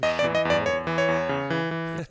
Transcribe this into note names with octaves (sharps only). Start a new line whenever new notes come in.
E2 D#5
D5
E3
D#5
E2 D5
E2 C#5
E3
C#5
E2
C#3
E3
E3